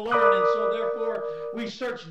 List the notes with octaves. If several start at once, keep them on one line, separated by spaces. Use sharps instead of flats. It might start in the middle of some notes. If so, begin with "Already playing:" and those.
A#4 D5 B5 D6 D#6 F#6